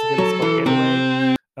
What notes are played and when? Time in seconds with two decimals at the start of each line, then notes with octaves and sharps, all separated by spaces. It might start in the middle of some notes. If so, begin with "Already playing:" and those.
Already playing: A4
0.18 F#3
0.42 E3
0.66 C3 C4